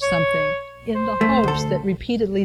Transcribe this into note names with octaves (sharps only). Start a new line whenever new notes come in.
C#5
C5
A3
D2 A4